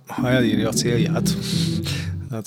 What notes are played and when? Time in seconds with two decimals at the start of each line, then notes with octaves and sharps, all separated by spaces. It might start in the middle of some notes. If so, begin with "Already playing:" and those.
0.17 B2 B3 D4
0.21 C#2
0.29 B3 D4
0.40 A3 C#4
0.51 B2 G3 B3
0.56 C#2
0.63 F#3 A3
0.73 D3 F#3
0.85 C#2 B2 D3
0.96 E3
1.07 E3
1.18 C#2 B2 E3 G3
1.52 F#2 C#3 E3
1.86 F#2 C#3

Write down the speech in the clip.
ha eléri a célját, uh-huh. Tehát,